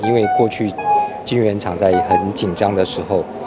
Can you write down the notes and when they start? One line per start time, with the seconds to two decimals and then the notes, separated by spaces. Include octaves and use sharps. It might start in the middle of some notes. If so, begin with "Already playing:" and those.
0.03 G5
0.23 F#5
0.78 G#5
1.93 F#5
2.11 G#5